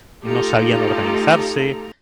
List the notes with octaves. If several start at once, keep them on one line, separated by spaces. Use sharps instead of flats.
A3 D#4 F4 G4 A4 A#5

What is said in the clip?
no sabían organizarse,